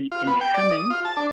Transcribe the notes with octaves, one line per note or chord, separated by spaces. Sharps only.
F4
B3
G5
D5
D#6
F4
A5
D4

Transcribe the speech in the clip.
الحمل